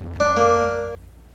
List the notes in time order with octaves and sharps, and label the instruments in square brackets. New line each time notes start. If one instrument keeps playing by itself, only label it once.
[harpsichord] D4
A#3